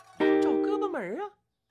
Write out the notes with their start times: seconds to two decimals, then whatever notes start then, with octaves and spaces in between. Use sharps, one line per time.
0.20 D#4 G4 A#4